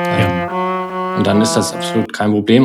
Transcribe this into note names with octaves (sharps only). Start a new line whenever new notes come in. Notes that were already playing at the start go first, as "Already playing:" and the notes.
Already playing: F3
F#3
F#3
E3
F3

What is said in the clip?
Ja. Ähm, und dann ist das absolut kein Problem.